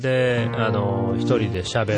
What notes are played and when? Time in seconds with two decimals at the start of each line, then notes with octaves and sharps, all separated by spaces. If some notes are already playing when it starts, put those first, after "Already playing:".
0.14 A#4
0.38 A#2
0.91 D4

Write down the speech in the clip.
で、あのー一人で喋る。